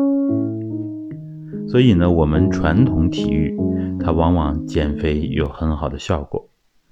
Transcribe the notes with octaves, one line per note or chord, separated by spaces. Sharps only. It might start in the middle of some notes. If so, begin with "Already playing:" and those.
Already playing: C#4
A2
D#4
D#3
G#3
E2
F#2
D#3
G#3
F#2
C4
D#3
A3
C3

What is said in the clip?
所以呢，我们传统体育它往往减肥有很好的效果，